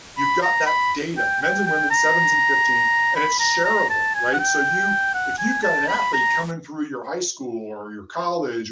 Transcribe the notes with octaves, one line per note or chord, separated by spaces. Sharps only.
B5
A#5
B5
G5
G5
G5
A#5
B5
A#5
A#5
A5
G#5
F#5
G5
F#5
G#5
A5
B5
A#5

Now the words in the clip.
you've got that data men's and women's sevens and 15 and it's shareable right? So you if you've got an athlete coming through your high school or your college